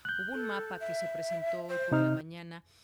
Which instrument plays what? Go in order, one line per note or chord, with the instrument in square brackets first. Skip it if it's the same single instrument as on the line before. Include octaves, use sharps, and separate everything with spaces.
[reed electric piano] F#6 G6
[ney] A4
E5
C5
[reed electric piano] C3 D#4 F6